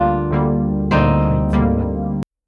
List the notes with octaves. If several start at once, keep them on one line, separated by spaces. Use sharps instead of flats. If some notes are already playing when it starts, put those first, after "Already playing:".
Already playing: D2 D3 G3 A#3 D4 F4
D2 D3 G3 A#3
D2 D3 G3 A#3 C4 D#4
D2 D3 G3 A#3